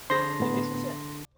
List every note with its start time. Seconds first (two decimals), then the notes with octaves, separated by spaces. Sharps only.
0.10 D3 G#4 C5 B5 C6 A#6
0.40 A2 B3